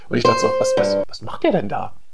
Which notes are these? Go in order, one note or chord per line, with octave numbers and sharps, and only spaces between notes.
C5
G2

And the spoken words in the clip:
Und ich dachte so, was, was, was macht der denn da?